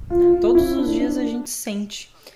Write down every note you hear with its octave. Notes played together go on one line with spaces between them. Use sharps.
F4
F4
E4
D4
D4